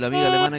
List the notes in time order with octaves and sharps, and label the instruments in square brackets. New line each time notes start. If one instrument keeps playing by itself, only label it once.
[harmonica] F#4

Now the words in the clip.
la amiga alemana